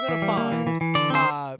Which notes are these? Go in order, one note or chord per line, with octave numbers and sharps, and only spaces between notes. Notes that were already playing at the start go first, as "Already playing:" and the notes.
Already playing: E5
E3
G3
A#3
E3
E3
E3
D3 D5
C4 C5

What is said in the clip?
going to find, uh,